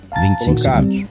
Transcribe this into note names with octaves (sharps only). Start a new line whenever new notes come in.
F5 A5 A#5 A6
A#2 D#3 F#4
G3 C4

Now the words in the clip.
25 colocar segundos.